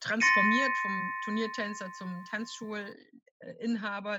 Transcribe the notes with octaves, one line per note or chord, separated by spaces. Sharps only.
C6 A6 A#6 C#7 D#7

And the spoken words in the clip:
transformiert vom Turniertänzer zum Tanzschulinhaber,